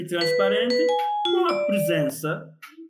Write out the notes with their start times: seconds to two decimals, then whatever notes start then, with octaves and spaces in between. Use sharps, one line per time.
0.21 B4
0.70 B4
0.89 G#5
1.25 F4
1.49 D5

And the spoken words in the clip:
e transparente com a presença